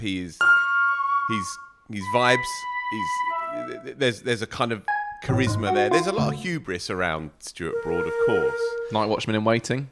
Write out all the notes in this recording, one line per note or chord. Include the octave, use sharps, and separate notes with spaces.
C#6 F6
B5
E5
G#5
A1
G#2
F#4
F4
D2
A#4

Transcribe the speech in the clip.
He is he's he's vibes. He's there's there's a kind of charisma there. There's a lot of hubris around Stuart Broad, of course. Night watchman in waiting.